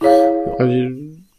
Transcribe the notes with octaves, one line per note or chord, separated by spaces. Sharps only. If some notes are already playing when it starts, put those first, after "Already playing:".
E4 G#4 C#5 F5